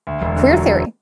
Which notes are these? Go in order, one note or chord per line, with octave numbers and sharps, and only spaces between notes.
D2
E1
D3
F#3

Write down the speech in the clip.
queer theory.